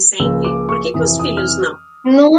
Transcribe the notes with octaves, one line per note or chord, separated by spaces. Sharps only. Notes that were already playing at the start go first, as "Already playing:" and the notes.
C#2 C#3 F3 A#3 E6
D6
C#6
F2 C3 E3 D#6
D#6
F6